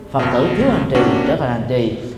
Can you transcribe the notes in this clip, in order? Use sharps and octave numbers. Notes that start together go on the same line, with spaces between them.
F2 B2
C3 A#3 C#4 D4 F#4